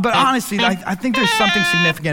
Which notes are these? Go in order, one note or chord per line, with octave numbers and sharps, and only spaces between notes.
F3
A#3
C5
A#4
A4
G4
F4